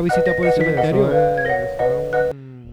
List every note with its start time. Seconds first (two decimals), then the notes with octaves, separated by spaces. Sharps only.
0.09 B4 D#5 F#5 F#6
0.26 A#6
0.43 B4 D#5 F#5 C#7
0.61 B6
0.77 A#4 D#5 F#5
1.11 B4 F5
1.38 G#6
1.45 A#4 C#5 F#5 A#6
1.79 B4 D#5 F#5
2.13 B4 D#5 F#5 F#6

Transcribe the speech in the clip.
visita por el Sí, cementerio. Eso es, eso es un...